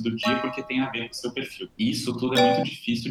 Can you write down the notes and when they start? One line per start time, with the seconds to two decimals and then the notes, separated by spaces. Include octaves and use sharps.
0.23 D#5 G#5 C#6 E6 G6
2.35 B4 D5 G5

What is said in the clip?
do dia, porque tem a ver com o seu perfil. Isso tudo é muito difícil